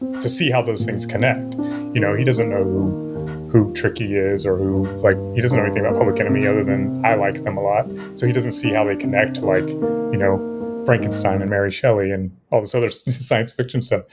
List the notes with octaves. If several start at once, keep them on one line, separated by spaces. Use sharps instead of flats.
C4
F4
A#2
C4
D4
D#3
A#3
D#3
D#2
F4
D#3
D#2
G2
G2
G2
A#3
C3
C3
D#3
D#3
G3
D4
D4
C3
D#3
A#3
A#3
A#3
G#2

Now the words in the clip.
to see how those things connect. You know, he doesn't know who who Tricky is or who like he doesn't know anything about Public Enemy other than I like them a lot. So he doesn't see how they connect to like, you know, Frankenstein and Mary Shelley and all this other science fiction stuff.